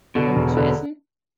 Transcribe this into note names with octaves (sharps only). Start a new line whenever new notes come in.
B2 D3
E1
D3